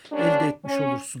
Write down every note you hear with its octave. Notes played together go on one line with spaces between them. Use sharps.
G3 A#3 C#4 D4
C#4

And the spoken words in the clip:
elde etmiş olursun.